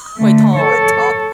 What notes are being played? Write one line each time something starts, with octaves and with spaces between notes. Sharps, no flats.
D3 A3
A4 C#5